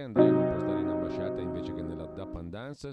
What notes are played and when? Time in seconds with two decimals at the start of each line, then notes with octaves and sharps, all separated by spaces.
0.16 C3 F#3 D#4